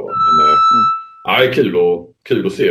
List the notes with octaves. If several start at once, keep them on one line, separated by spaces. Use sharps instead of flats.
E6